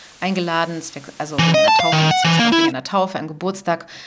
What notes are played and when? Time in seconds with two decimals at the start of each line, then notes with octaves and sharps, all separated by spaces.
1.39 E3
1.54 D#5
1.68 A5
1.80 F5
1.92 D#3
2.11 F#5
2.24 E3
2.39 A#3
2.52 E4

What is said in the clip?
eingeladen, also wegen einer Taufe, nicht Zweckstaufe, wegen einer Taufe, ein Geburtstag